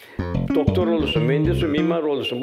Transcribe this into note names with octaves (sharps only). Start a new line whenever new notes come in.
F2
F1
C#4
F#2
A3
D2
D#3
C2
G2
F3